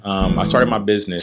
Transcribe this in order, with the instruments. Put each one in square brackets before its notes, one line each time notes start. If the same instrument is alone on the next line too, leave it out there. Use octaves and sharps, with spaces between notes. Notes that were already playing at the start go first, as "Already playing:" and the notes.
[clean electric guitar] A2 E3 [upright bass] G#3